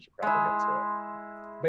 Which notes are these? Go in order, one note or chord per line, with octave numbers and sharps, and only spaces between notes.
G#3 E4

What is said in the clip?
should probably get to it. But